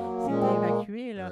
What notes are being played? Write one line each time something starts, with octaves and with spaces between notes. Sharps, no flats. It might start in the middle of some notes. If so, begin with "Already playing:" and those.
Already playing: F#3 A#3
A#2 G#3 C#4
C4
A#3